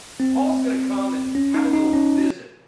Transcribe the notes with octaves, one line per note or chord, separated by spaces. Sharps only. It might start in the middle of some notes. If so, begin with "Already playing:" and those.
C4
C#4
D#4
D#4
C#4